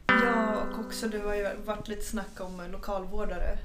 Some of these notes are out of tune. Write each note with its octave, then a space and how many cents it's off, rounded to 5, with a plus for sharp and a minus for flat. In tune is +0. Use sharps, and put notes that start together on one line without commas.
G3 +0 B3 +40